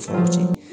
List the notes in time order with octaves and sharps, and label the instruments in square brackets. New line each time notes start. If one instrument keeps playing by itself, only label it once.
[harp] A3
F#3
F4
F3